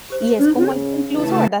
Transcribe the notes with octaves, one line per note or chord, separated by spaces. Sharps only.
G4 C5
C#3
C#3 E3 A3 A5